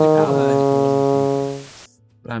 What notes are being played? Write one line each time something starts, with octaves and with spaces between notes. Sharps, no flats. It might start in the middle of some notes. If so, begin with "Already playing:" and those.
Already playing: D#3
C#3